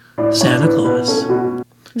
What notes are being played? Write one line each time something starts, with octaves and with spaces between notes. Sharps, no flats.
A2 D5
D4 C#5
A2 B4
B2 B4
C#4 A4
B2 F#4